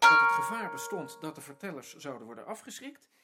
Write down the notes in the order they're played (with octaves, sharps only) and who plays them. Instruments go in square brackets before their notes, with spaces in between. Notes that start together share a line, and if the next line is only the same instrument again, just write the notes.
[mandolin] A#4 C#5 F6